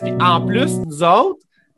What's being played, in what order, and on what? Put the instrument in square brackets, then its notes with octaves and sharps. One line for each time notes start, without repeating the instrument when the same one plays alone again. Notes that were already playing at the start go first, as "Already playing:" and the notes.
Already playing: [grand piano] B2 F#3 D5 E5
B2
F#3